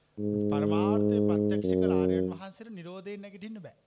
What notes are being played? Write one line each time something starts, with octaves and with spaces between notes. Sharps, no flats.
G#2
F#2